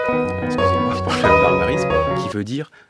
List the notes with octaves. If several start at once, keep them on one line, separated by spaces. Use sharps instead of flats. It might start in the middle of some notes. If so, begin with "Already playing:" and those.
Already playing: B4 D#5
D#3 B3
F#2
D#3 B3
F#2 C#5
D#3 B3
F#2
D#3 B3
D#2 B4 D#5
C#3 F#3
D#2
C#3 F#3
D#2 C#5
C#3 F#3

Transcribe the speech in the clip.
excusez-moi pour le barbarisme, qui veut dire